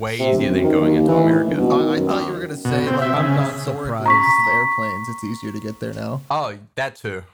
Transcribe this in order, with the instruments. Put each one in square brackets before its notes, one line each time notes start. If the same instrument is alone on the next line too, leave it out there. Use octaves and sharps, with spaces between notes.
[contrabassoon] C3
D1
F#2
D#3
D#2
E3
A2
G1
B2
D#3
F#2
[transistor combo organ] B2
C4
E5
C#3
[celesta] A#5 C#6 B6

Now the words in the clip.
Way easier than going into America. I, I thought you were gonna say like I'm not historically surprised. because of airplanes. It's easier to get there now. Oh, that too.